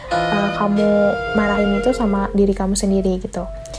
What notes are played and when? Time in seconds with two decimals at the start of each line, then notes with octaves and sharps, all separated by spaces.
0.11 E3 D4 F4 D#5 F#6
0.77 A#4 F5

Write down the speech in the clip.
uh, kamu marahin itu sama diri kamu sendiri gitu.